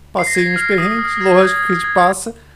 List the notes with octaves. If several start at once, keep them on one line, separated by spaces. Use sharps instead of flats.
C7
A#6
G#6
F6
D#6
F6
A#6
G#6
G#6
F6
G#6